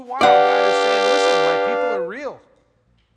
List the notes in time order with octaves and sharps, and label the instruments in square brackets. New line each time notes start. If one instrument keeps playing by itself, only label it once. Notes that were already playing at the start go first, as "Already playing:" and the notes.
[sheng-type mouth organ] D4 F5 [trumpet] G4 [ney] B4 [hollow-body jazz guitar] D5 F#5